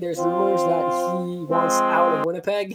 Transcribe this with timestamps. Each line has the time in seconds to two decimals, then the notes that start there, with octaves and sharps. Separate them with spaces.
0.15 F3 C4 F4
1.49 F3 G#3 C4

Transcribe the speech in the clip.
There's rumors that he wants out of Winnipeg.